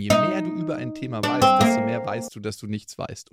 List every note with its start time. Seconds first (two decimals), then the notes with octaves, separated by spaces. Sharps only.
0.10 D#4
1.23 D4
1.42 C4
1.61 A#3